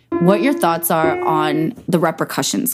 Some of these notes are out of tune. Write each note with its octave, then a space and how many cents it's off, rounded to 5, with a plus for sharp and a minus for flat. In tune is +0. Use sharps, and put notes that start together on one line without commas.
F4 -45
F4 +45